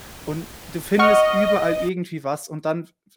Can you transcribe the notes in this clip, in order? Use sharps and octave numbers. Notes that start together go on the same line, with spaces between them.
D#5 F#5 C#6 F6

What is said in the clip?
und du findest überall irgendwie was und dann